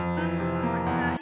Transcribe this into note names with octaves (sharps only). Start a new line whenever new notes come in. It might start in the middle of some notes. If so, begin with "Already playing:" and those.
Already playing: F2
E3
C3
A#3
E2